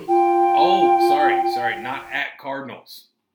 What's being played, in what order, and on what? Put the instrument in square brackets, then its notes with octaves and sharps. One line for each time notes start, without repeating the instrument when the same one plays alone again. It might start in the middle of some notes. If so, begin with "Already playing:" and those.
[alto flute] F4 [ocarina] G5